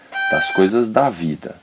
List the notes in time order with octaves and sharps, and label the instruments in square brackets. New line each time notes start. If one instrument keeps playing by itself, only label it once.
[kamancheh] G5